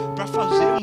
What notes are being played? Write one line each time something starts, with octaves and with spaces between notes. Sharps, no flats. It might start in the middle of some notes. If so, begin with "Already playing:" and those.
Already playing: C#3 C#4 A4
A4
G4
E4